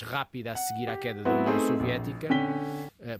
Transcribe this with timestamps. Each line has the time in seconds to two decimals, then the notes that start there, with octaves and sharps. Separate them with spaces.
0.55 F#5
0.87 G4
1.25 F#3 B3 C4 E4 F#4 B4
1.46 A3 C4 D#4 G#4
1.80 A#1
2.30 D3 C#4 G5 B6 G7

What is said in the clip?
rápida a seguir à queda da União Soviética, uh,